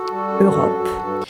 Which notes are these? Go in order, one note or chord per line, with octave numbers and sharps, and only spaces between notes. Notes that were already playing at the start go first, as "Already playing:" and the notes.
Already playing: F#4 A4
G3
F#2
G2 F#4 A4
F#3
F#3
G2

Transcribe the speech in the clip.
Europe.